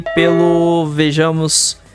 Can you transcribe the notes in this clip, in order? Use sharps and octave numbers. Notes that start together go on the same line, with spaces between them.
E5
G4
E5